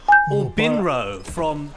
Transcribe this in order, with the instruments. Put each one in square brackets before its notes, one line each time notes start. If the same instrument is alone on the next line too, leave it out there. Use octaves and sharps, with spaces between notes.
[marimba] G#5 G6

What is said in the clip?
Or Binro from.